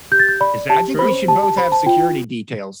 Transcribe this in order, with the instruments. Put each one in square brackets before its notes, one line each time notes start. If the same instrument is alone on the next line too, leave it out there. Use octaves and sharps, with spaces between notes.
[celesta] G4 G6
A6
G6
D5 B5
G4 A5
C5 B5
G4 A5
A5
C5 B5
A5
F4 G5